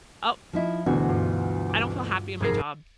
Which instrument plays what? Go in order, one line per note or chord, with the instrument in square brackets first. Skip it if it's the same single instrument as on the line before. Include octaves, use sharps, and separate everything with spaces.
[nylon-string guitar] F3 D#4 E4
[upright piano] D2 B2 E3 [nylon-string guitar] F#4
[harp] G2 F4
D6
[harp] F1 G#4 C7 [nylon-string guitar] G#2 A#4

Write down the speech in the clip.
oh, I don't feel happy in my job.